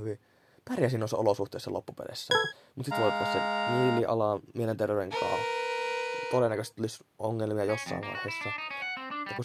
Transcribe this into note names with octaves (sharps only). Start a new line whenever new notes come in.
A4 B4 G#6
G#3 F5 A#5
A#4 B4
C#4
F2
A#3
F#4
E4
D4
D#4
C#4
F#5
C4
D4
G3